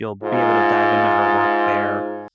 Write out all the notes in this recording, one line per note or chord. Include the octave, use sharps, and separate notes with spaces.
G#2 F4